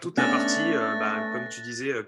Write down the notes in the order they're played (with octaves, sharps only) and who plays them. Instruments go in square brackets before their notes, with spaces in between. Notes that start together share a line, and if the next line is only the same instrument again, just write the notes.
[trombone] A3 [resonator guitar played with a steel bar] B3 C#4 D4 [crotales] F#6 A6 A#6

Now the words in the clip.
toute la partie, bah, comme tu disais,